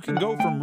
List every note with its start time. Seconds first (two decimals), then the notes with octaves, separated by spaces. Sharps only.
0.08 D3
0.17 F#5
0.24 D3
0.39 A3 G5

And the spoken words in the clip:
can go from